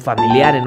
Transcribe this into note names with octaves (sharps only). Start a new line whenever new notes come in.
A#2 A5
G5
A5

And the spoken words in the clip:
familiar, en